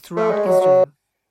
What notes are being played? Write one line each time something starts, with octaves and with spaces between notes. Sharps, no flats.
A3
G#3
F#3
F#3